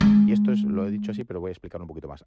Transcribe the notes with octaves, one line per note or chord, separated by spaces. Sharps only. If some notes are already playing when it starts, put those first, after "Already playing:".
G#3